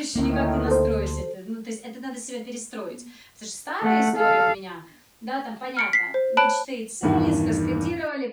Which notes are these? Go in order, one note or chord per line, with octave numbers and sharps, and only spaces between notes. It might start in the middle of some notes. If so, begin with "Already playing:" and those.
D2 A2 D#3 A#3
A4 C5
A3 F#5
A4 F5
F6 C#7 D7
B6 C7
C5
C#5 A5 B5 F#6 D7
E1 E2 G2 D#3